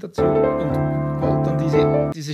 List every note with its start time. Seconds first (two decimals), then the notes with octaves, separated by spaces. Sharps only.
0.18 D2 D3 C4 E4 A4
0.35 A4
0.44 C5
0.70 D2 D3 C4 E4
1.21 D2 D3 C4 E4
1.73 D2 D3 C4 E4 A4
1.94 D5